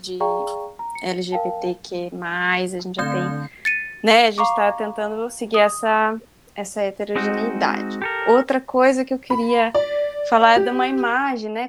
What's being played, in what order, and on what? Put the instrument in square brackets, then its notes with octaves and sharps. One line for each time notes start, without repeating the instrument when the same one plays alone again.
[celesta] G#4 D5 F5 G5 A#5 C#6
A#5
C#7
A#4 F5 G5 A5
[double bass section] D3 [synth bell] A3 C4 G6
[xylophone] A6 C#7 D#7
F5 A#5 C#6 D6
D#6
[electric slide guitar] G#3 C4 D#4 F#4
G4 A4 A#4
[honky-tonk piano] B5
D5
G4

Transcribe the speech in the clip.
de LGBTQ, a gente já tem. Né? A gente está tentando seguir essa, essa heterogeneidade. Outra coisa que eu queria falar é de uma imagem, né?